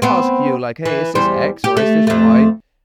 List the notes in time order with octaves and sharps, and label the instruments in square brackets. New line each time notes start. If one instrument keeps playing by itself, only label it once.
[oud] B3 C4
E3
E2 G3 C5
G4
A3
F2 A3